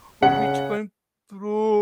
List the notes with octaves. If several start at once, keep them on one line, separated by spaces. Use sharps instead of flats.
C#3 F#5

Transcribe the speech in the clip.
o Bitcoin